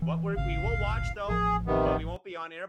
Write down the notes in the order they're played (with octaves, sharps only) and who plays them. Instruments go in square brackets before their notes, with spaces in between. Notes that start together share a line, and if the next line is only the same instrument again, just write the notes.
[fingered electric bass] E3
[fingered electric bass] G#1 C#3 [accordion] F5
[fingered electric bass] G#1 D2 A#2
[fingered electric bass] A1 F3 [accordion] G#4
[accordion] C3 D#3 B3